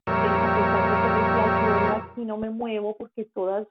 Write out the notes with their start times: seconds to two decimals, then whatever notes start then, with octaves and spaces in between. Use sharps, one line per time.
0.07 F2 A#2 G3 A#4 C#5 E5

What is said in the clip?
él, a pesar de que él decía, yo de aquí no me muevo, porque toda